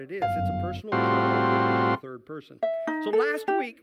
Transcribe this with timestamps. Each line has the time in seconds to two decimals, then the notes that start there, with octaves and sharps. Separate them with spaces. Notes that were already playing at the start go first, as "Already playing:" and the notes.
0.22 G1 F#2 F5
0.92 A2 G3 C4 F4 F#4 C6
2.63 E5
2.87 D#4
3.13 A4
3.48 G4